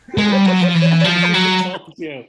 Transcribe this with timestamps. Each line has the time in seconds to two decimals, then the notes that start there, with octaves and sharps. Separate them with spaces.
0.18 G#3
0.32 G3
0.46 F#3
0.61 F3
0.75 E3
1.04 F3
1.34 F#3